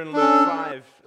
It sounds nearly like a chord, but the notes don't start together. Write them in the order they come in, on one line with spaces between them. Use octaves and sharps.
D4 A4 C#4